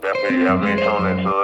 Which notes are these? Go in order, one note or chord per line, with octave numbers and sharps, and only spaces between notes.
C5
C4
F#2
G#3
C5
F#2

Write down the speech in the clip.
definitely, I mean, tune into